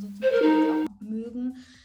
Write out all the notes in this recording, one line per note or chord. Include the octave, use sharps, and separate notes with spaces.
C5
A#4
D#4